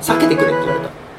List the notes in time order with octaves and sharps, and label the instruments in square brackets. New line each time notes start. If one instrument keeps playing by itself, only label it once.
[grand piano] E3 B3 G#4 B4 [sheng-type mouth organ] E4
[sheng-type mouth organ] C#5
B4
[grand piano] C#3 E3 C#4 [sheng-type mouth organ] B4